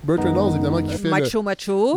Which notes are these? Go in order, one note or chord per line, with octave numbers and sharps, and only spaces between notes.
F#2 D#3 G#3 B3 D#4